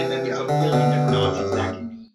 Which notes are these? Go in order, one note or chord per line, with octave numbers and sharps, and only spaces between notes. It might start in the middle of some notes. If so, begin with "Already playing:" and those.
Already playing: C3 E3
D3
E3
B2 D3
G2 B2
F#2
G2
F#2 A2